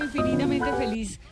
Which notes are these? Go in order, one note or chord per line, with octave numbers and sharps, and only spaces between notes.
G6
F#2 A2 F4 D#5 D#6
D3 F3 B3 C#4 D4
A#2 F4
A4 F#5 B5 F#6 G6
G4 B4 F#5 G#5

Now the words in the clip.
infinitamente feliz